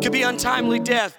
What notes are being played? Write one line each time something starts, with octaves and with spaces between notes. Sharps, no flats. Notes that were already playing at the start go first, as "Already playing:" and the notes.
Already playing: D3 G3 C#4 E4 A4
E3 A#3 C#4 E4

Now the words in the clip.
could be untimely death,